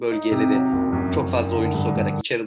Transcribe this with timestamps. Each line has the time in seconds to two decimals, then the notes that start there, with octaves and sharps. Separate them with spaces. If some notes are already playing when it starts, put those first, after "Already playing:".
0.12 D#4
0.32 C3
0.52 F#3
0.72 F#1
0.93 F#2
1.13 F#2
1.33 F#1
1.54 D3
1.75 G2
1.95 G2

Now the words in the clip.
bölgeleri çok fazla oyuncu sokarak içeri